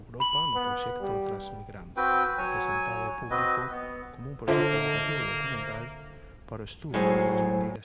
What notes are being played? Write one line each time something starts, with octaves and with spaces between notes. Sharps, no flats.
B5 F#7
B3
G3
C4 F#4 B4 G5
F#3 C#5 G#5
C4 F#4 B4 D#5
B3
D3 A#3 F4 C5 D#5 E5
A2 F#3 G#3 C5 G#5